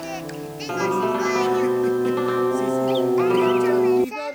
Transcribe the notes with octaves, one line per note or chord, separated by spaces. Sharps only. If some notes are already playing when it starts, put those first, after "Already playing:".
Already playing: E3 C4 D4
D3
B2 F3
G3
G3
A3
B2 D4
C4
B3
C4
C4
D4
C4
C3
B2
F3
G3
A3